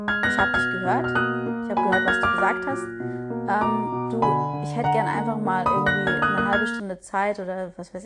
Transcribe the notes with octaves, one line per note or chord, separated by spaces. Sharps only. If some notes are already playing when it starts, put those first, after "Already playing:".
Already playing: G#3
F6 G#6
B3 F#6 A#6
F6 G#6
B2 F6 G#6
B2
F6
A#3 D#6 F#6
A#3
F#3 G#5 B5
F#6 A#6
A#3 F6 G#6
D6 F6
F#3 D6 F6
A#2
B2
A#3
B2 A#5 D6
B2
D3 G#5 B5
D3
D3 F#5 A#5
A#3
A#3
B5 D#6
D3
F#6 A#6
A#3 F6 G#6
D#6 F#6
A#3 D#6 F#6
F6 G#6